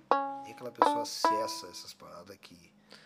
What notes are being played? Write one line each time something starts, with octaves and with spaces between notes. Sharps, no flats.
C#4
E4
D4
E4